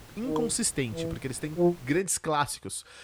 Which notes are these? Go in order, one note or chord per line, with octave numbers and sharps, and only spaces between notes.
D#3
E3
F3